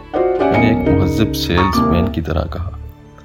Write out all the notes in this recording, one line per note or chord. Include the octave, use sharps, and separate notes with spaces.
F4 F#4 C5 D5 D#5 F#5
C#4 G4 D5 E5 F#5 G#5
E1 B1 C#4 D#5 G#5 C#7
C#3 D#4 A#4
A#5 C#6 D#6 A6
C2 C3 A#3 D6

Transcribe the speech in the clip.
मैंने एक महजब सेल्समैन की तरह कहा,